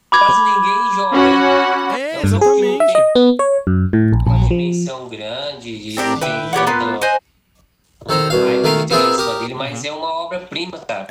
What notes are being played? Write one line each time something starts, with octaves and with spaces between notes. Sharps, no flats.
B5 D6 G#6
C#4 F#4 F#5
G2
G#4
E5
D#5
B3
C#5
F#2
A2
A#1
A#1
F3
C4 D4 G4 A#4
B4 E5 G5
B3 G4 C#5 F#5
A#3 B3 F4 B4
C5 D#5 F#5 G#5
D#3 A4 C5 A#5
C2 B2 F5
D#3 A3 A#4 F5
B3 C4 F4 G#4 A#4 E5
G4 A#4 D#6